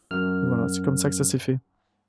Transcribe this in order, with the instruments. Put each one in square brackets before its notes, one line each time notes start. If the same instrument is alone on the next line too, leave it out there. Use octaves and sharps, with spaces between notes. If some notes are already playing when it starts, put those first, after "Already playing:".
[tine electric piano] F#2 F6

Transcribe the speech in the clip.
Et voilà, c'est comme ça que ça s'est fait.